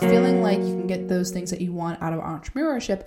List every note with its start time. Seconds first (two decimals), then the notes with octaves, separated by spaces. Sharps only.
0.02 F#3 A#3